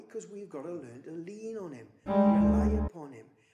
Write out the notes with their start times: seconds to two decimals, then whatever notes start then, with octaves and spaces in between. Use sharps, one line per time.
2.06 G3 G#3
2.39 D2